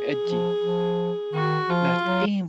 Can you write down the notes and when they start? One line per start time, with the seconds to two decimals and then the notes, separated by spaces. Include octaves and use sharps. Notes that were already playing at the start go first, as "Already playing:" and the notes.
Already playing: G#4
0.25 F3
0.61 F3
1.33 D#3 F#4
1.70 F3 F4
2.06 F#3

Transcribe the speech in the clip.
egyé. Mert én